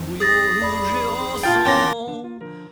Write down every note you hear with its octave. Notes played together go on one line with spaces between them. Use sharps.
G#4 D#6 A6 A#6
D5 B5
F4 G5 A5 A6
E2 C#4 G5 C6 D6 A#6